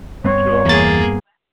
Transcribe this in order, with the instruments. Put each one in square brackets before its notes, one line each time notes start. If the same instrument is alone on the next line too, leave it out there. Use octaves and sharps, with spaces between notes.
[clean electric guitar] G2 B3 C4 [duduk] C#5
[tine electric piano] E2 A6 [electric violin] A#3 G#4